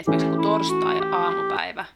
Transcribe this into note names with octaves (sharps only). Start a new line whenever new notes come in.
E3 A3 C#4 G4
E4
F#4
G4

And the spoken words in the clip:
esimerkiksi joku torstai-aamupäivä,